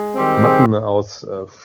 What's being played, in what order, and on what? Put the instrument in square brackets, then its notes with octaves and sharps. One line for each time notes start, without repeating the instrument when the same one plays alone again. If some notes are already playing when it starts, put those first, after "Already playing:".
Already playing: [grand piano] G#3 G#4
[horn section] D#3 G3 C4
[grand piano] G#4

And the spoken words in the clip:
Matten aus, äh,